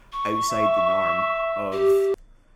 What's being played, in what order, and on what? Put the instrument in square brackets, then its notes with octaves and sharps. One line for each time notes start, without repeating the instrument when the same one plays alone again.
[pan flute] C#6
[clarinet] E5
[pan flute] G4